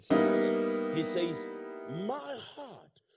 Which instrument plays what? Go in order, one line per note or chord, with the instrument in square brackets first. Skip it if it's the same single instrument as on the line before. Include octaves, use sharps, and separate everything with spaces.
[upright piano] G3 A#3 B3 D#4 E4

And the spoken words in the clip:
somewhere there. He says, My heart